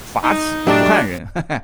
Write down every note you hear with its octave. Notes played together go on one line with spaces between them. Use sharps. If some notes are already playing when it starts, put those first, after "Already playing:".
D#4
F#3 A3 D4 D#4 G4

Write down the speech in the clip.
法企武汉人，